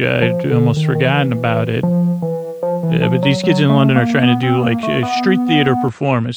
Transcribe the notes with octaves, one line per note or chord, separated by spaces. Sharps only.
F3
D3
D#3
D#3
E3
F3
E3
F3
E3
F3
F#3
F#3
A3
A#3
B3
C4
B3
A#3
A3
B3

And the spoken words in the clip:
I'd almost forgotten about it. Yeah, but these kids in London are trying to do like a street theater performance,